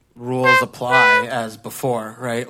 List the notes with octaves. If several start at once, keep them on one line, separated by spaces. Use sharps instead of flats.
C5
B4